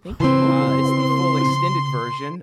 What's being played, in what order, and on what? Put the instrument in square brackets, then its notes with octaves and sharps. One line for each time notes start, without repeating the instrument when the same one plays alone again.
[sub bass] C#3 [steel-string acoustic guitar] E3 C4 [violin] C6